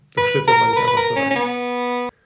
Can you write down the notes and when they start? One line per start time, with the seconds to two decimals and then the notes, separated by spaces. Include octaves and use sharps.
0.17 B4
0.47 A#4
0.73 A#4
0.76 B4
0.88 B4
0.97 A#4
1.16 C#4
1.31 C#4
1.36 B3